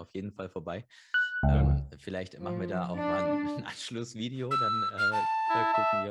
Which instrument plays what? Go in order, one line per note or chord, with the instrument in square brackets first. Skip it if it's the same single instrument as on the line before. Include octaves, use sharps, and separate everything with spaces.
[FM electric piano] F#6
C#2
[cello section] F3
D4
[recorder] E6
F6
A5
[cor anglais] E4
E5